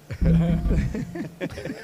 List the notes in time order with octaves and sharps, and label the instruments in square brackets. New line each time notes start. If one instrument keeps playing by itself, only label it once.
[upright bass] E3
F3
E3
F3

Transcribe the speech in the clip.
porque...